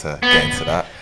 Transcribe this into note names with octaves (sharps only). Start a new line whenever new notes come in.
B3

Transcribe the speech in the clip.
to get into that.